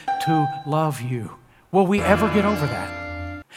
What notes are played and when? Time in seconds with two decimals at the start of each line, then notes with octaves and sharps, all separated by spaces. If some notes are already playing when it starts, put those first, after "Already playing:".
0.08 G5
1.98 F2 A#2 D3 E3 F5
2.46 D4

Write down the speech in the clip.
to love you. Will we ever get over that?